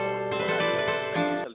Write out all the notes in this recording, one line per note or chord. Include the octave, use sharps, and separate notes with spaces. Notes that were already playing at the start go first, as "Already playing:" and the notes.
Already playing: B2 G3 A4 C5
C4 C5
B4
A4 C5
B4 D5
C3 B4
A4 C5
F3 D4